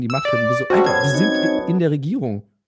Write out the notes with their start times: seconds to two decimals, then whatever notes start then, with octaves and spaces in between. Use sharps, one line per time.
0.10 E6
0.25 D5
0.70 C#3 G3 F#4 A4 C5
0.86 F#2 B3 A5 G#6
1.14 C4 D#4 C#5